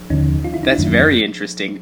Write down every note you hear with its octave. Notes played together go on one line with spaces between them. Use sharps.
D#2 D3 F3 C#4 D#4
F4
E4
D#4
D4 E4
F#2 D#3 F#3 A3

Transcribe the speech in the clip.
That's very interesting.